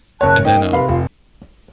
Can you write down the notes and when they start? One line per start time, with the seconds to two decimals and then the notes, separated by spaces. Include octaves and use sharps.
0.21 F#1 A#4 C#5 A5 F#6
0.45 A#3 D#4 G5
0.60 C#4
0.72 C3 A#4 B4 F5 B5
0.88 F1 F4 F5